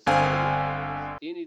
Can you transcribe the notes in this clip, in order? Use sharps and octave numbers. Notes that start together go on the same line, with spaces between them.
G1 D3 C4 F5 G#5